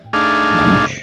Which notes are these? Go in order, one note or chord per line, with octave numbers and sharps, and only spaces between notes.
A3 D4 D#4 G#4 F5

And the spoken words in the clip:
А,